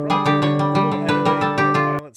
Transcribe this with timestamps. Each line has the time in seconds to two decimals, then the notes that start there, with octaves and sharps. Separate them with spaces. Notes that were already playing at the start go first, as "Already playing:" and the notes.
Already playing: D3
0.10 G3 G#4
0.25 D3 G4
0.42 D3 C#5
0.59 G3
0.75 G3
0.91 D3
1.08 D3 B4
1.25 G3 A#4
1.41 G3 A4
1.58 D3 G4
1.74 D3 F4